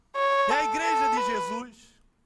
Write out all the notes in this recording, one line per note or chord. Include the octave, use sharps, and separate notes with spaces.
C#5
A4
A4
B4